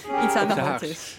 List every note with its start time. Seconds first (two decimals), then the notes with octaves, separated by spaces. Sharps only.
0.04 G#4
0.08 C#4
0.13 G4
0.17 A#4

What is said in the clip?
iets aan de hand is.